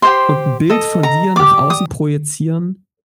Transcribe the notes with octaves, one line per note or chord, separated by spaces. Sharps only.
G4 C5 D#5 C6
A4 D#5
A#5
G4 D5 D6
D#6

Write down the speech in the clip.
und ein Bild von dir nach außen projizieren,